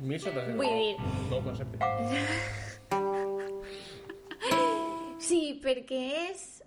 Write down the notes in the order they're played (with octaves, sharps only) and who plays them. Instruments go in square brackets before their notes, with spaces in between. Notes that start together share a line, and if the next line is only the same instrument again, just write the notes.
[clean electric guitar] G4 E5
[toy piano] A5
[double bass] G1 F2 [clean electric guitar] B2 G3
[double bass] A1
[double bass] G#2 [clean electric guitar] C5 [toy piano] F5 F#5 D6
[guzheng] G3
E4